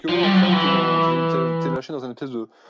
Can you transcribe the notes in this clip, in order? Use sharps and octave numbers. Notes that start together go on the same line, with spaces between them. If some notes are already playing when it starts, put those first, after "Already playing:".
F3
G3
F#3
F3
E3